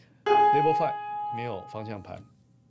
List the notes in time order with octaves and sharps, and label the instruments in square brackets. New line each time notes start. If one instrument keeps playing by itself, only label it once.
[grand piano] G#4 G#5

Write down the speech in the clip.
，Level Five 没有方向盘，